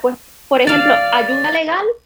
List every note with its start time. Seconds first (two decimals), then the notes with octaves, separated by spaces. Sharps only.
0.67 D5 F5 A6